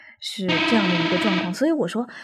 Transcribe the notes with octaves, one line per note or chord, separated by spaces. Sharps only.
D#4 E4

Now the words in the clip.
是这样的一个状况，所以我说